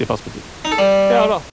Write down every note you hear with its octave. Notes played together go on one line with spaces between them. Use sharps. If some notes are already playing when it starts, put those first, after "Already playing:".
D#4
A4
G3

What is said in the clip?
i perspektiv. Ja da.